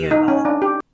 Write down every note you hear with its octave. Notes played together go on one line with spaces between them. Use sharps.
D#4
C#4
D4
G4